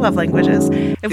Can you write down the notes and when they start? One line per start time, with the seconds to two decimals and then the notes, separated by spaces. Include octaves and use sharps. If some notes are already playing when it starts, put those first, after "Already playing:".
Already playing: F#2 D#3 G#3 C#4 F#4
0.32 F#2 D#3 G#3 C#4 F#4